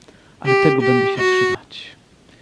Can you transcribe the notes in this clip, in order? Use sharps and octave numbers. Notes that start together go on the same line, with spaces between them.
G4
G4
F#4